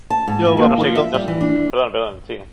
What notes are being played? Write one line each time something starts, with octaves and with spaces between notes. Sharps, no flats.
A5
G#2
F2
A#3
F3
E5
G3
E3
D4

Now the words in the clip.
Yo, Yo me no sé, apunto. no sé- Perdón, perdón, sí.